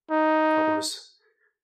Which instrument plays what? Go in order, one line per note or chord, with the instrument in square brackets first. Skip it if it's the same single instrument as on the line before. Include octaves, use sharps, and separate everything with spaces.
[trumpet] D#4